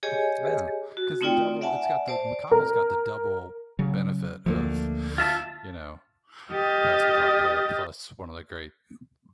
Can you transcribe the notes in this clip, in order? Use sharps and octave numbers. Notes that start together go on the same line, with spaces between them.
G4 G#4 C#5 D#5 G#5
F#4
A3 C4 D#4 F4 D5 G5
D5 E5 F#5 G#5 A5
C5 D5 A5
A#4
C#3 F#3
D2 F3 A3 A#3 D4
F4 E5 A5
G4 D#5 D#6 F6 G6 A6